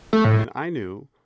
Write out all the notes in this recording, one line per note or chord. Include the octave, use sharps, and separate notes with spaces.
A3
A2